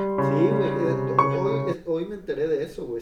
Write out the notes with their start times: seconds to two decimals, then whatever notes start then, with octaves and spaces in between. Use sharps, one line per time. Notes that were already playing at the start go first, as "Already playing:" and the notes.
Already playing: G3 C6
0.18 C#3
0.52 G3
0.85 C3
1.19 C#3 C#6
1.51 C#3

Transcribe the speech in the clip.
Sí, güey. Eh, Hoy, hoy me enteré de eso, güey.